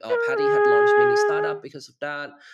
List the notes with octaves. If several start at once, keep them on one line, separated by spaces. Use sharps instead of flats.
B4
A#4
G#4